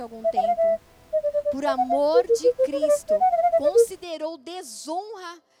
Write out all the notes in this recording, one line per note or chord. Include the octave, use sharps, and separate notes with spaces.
E5
F#5
E5
F5
E5
D#5
D5
D5
D5
E5
F#5
F5
B4
A#4
B4
C5
C#5
D#5
D5
D#5
F#5
F5
E5
F5
E5
D5
A#4